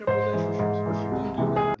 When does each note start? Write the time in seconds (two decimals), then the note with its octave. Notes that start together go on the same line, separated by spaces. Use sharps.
0.07 G#2 C5
0.33 E3 G#3
0.59 G#2
0.85 E3
0.90 G#3
1.12 C2
1.38 C3 E3 G#3
1.56 G#4